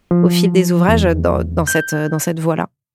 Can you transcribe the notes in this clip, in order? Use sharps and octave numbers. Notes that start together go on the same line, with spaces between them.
F3
E2
G6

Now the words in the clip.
au fil des ouvrages dans, dans cette, dans cette voie-là.